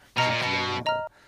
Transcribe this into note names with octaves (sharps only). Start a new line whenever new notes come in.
B2 D#5 A#5 F6
A#2
B2
D#5 A#5 F6